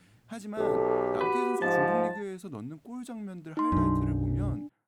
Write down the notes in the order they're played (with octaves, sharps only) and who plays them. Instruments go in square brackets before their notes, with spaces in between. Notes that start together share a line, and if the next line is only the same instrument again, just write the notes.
[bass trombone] B1 [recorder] G4 [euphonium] A4
[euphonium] F#4 [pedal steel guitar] B4
[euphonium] G#2 [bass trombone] F3 [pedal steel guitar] A5
[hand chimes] D#4 C6
[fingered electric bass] B1 F#2 [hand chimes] D4